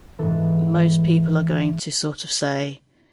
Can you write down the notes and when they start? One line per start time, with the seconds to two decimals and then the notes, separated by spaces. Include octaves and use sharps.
0.19 G#2 E3 A4